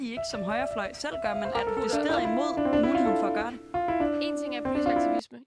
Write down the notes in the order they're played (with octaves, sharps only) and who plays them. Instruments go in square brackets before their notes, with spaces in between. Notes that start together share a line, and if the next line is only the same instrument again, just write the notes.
[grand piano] E5
D5
D5
E5
E5
E5
F5
E5
C5
A#4
A4
A4
D4
E4
F4
E4
D4
C4
D4
E4
F4
A4
F4
E4
D4
C4
D4
F4
E4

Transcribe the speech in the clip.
I ikke som højrefløj selv gør, men Og er du decideret imod muligheden for at gøre det? En ting er politisk aktivisme.